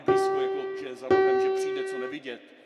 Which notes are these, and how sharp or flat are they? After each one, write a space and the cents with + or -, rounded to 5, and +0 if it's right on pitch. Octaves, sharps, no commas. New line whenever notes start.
G4 -25
G4 -40